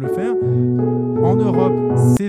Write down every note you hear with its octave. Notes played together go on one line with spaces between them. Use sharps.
A3 F#4
B2
A3 G#4
B2 A4
A3 G#4
B2